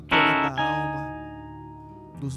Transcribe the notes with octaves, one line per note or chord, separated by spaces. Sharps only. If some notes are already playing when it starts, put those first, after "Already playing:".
C#4 D#4 E4 F#4 A4 A#4
D#4 G#5